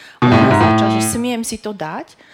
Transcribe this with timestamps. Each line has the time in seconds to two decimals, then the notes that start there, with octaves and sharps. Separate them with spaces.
0.22 B2
0.32 A2
0.41 C3
0.51 G#2
0.61 A2